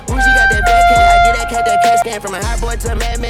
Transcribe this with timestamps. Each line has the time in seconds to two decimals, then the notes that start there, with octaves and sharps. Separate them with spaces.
0.18 G5
0.64 F5
1.56 F5